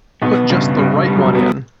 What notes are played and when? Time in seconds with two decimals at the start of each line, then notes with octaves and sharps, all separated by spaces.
0.22 B1 B2 B3
0.50 G2 C#3
0.78 G2 C#3
0.97 G2
1.07 G3
1.16 F#2 F#3
1.35 F#3 B3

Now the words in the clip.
put just the right one in,